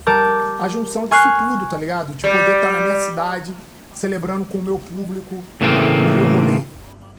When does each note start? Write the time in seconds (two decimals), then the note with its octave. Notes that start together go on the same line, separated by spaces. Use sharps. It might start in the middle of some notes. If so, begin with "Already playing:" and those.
0.06 G3 A#4 A5 D6 G6
1.11 G#5 C#6 F6 F#6 C7
2.24 G3
5.61 A2 C#3 E3 A3 A#3 C4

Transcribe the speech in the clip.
a junção disso tudo, tá ligado? De poder estar na minha cidade, celebrando com o meu público o meu rolê.